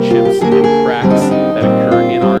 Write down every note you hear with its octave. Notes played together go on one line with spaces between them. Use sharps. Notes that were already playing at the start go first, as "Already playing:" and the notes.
Already playing: C3 G3 A#3
F4
G4
D3 G3 A#3 G#4
G4
G#4
D3 G3 C4
D#4
D4
D#4
A#2 G3 C4
F4
G3 C4